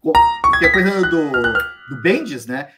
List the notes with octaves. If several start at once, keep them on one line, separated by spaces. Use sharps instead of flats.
A#5
C#6
G#6
B6
A#6
F#6
F6
F#6
F6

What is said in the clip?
Porque a coisa do, do Bendis, né?